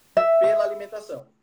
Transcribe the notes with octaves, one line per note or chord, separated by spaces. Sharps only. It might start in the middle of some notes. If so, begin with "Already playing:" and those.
E5